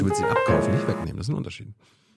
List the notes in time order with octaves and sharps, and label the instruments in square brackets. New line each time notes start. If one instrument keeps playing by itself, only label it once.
[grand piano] G#4
A#4
C5
[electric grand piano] A#2 F3 G#3 E4 [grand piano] C#5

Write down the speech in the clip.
Du willst ihn abkaufen, nicht wegnehmen, das ist ein Unterschied.